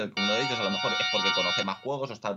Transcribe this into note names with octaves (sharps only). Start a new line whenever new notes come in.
F#5 A#5 D6 F6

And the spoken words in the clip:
el que uno de ellos a lo mejor es porque conoce más juegos o tal,